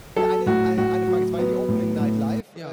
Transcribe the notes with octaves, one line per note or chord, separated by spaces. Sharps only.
F#3 A4
A2 F#4
A2 F#4
F#3
F#3 B3
A2
A2